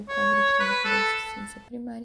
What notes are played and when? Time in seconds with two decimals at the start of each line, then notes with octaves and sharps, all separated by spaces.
0.09 C#5
0.59 B4
0.85 A4